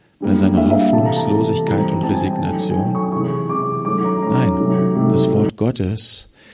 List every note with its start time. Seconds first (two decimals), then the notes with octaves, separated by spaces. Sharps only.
0.20 D3 G3 A#3
0.56 D3 G3 A#3 E5
0.71 E5
0.75 F5
0.93 C3 E3 A3 A5
1.05 A#5
1.16 A5
1.29 C3 E3 A3
1.66 E3 G3 C4 A#5
2.02 E3 G3 C4 A5
2.15 G#5
2.27 G5
2.40 D#3 F#3 A3 C#4
2.71 G#5
2.76 D#3 F#3 A3 C#4 G5
2.95 C#6
3.12 C3 E3 G#3 C#6
3.49 C3 E3 G#3 D6
3.85 D#3 F#3 A3 C#4 D6
4.04 A#5
4.22 D#3 F#3 A3 C#4 A#5
4.59 C3 D#3 F#3 A3
4.95 C3 D#3 F#3 A3
5.32 D#3 F#3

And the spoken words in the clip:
bei seiner Hoffnungslosigkeit und Resignation? Nein, das Wort Gottes